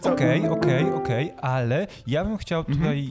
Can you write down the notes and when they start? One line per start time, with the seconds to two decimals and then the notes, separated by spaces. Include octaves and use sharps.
0.04 C4 D4
0.23 E3 D#4
0.42 A3 E4
0.61 E3 F4
0.80 C4 G4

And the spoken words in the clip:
Okej, okej, okej, okay, okay, ale ja bym chciał tutaj mhm.